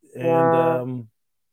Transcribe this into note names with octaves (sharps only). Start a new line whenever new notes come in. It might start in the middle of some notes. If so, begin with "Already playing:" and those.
E3